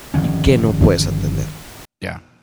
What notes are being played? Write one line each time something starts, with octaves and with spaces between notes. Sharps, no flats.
G1 D#3 F3 C#4